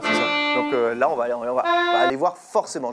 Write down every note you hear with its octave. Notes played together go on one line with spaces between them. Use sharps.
F3 A3 D4
F4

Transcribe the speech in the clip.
c'est ça. Donc euh, là, on va, aller, on, va, on va aller voir forcément.